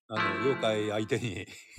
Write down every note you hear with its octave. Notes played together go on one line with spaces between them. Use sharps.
F3 A3 E4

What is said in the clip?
あの、妖怪相手に。